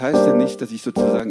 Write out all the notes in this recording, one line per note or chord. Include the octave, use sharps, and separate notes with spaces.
G3 A#3 D4 G4 C5
G3 A#3 D4 G4 C5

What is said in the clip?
heißt ja nicht, dass ich sozusagen,